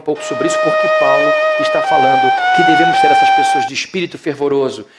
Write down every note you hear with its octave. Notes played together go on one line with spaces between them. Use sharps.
D#5
G5
F#5
G5